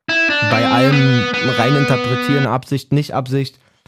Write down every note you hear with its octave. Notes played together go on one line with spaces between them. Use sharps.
E4
D4
C4
B3
B3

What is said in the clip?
bei allem rein interpretieren, Absicht, nicht Absicht,